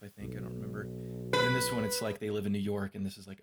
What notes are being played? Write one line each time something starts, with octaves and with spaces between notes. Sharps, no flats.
B1
B4